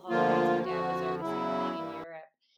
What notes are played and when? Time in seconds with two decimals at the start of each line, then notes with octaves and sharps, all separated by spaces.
0.09 D2 D3 F3 A#3 F4
0.65 F2 D3 F3 F#4
1.20 E2 C#3 F#3 E4
1.76 G2 E3 G3 A#3